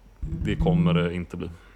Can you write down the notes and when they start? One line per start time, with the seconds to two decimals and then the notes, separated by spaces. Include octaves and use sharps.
0.22 D3
0.32 E3
0.41 D3
0.50 C#3
0.60 E3